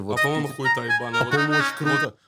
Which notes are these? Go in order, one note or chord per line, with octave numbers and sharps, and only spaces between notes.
D#5
A#5
G#5
A#4
F#4
D#4
D#4
C#4
D#4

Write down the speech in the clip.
вот... А, по-моему, хуета ебаная. А, вот, по-моему, очень круто. Вот...